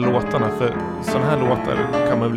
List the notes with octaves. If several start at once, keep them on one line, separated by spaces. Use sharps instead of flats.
A1 G#2 G#3 D4 D5
G#4
G#4
D2 D3 F#3 A3 G#4
F1 F2 F3 G#3
F2 D3 G#3 A3 A4
B1 A2 F3 A3
C#2 B2 G#3 G#4
D4 D5
G#3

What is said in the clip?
låtarna? För sådana här låtar kan man väl